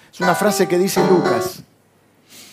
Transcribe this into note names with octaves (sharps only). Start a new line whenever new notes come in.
B4 D5 E5 F#5 G5 C6
G4
D#3 G3 C#4 D4 G#4 A4
F4 F#4 C#5 D5 E5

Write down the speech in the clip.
Es una frase que dice Lucas